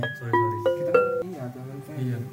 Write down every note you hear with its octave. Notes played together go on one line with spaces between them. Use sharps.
D5
F4
C5
B4